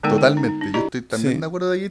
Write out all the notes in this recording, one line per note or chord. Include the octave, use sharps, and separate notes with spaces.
D3 G#3 B3 D#4 A#4 G5
A#4
D#4
D#4
D4
E4 G4 D5 D#5 A#5